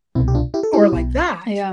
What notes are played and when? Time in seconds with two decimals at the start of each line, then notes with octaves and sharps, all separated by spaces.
0.15 C2 B2 C4 E4
0.28 G4
0.35 D4 F4
0.54 E4 G4
0.63 A4
0.73 E4 G4
0.92 B1 B2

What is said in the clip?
or like that Yeah.